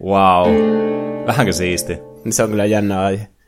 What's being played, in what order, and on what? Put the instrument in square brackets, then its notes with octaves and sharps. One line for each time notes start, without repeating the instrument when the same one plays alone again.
[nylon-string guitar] C3 A3 D4 D#4 G#4 A4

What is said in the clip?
Wow. Vähänkö siisti? Niin se on kyllä jännä aihe.